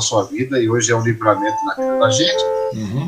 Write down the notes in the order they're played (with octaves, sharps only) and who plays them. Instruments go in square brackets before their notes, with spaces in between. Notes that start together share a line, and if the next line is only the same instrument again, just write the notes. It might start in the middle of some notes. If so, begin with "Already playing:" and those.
[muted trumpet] A5
[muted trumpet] C4 [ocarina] C5
[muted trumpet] A4